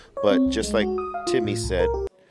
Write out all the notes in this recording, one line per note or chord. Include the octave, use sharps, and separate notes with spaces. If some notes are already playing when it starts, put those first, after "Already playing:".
C#5
C4
C2
G#3
F#4
D#6
F5
F4
A2
C2
A#4
G4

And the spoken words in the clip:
But just like Timmy said,